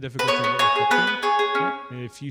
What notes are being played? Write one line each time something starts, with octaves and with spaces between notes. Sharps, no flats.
B4
B3 C#5
B3
G#4 C#5
G#4
B3 B4
B3
G#4 C#5
G#4
C#4